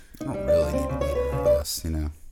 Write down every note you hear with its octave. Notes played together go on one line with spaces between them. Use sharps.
D#4
G3
D5
F3
C4
C#3
C#5
B4
C#3
D5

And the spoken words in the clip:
I don't really need to meet her. I guess you know,